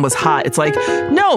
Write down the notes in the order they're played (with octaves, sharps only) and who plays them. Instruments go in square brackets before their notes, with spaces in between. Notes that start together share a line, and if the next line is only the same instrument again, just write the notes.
[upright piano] B4
F4 G#4
G#4
B4
F4 G#4